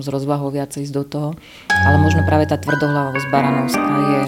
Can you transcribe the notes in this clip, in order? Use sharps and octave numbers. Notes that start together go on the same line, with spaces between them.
F#2 G#5
B5 F#6 G6
C#5
A#3 B3 E4 F4
G#3 D4 G4 G#4 D#6